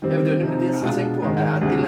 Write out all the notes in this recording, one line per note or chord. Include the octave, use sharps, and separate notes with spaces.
D#3 G3 C4
C3 F3 C4 D#4
B2 G#3 D4 F4
G#2 D#3 G#3
D2 C3 G3 D4 G#4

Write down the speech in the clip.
Ja, men det var nemlig det, jeg så tænkte på, om der er en eller